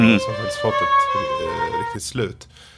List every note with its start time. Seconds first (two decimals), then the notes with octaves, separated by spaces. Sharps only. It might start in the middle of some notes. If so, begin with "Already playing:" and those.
Already playing: C5
0.31 D5
0.71 C#5
1.09 C5
1.48 A#4